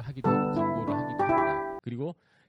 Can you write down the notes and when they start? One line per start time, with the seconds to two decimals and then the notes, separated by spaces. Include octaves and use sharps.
0.24 D3 G3 B3 A4
0.57 E4
0.88 D4
1.19 G4
1.29 E4
1.38 G4